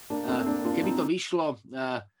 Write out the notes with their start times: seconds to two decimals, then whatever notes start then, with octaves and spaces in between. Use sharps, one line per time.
0.10 A#3 D4
0.28 A3 C4
0.46 A#3 D4
0.65 D4 F4
0.83 C4 D#4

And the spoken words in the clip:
Uh, keby to vyšlo uh,